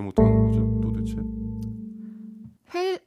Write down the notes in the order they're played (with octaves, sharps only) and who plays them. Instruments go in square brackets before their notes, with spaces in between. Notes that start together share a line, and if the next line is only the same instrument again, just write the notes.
[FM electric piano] A#1 A2 [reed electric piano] G3 A3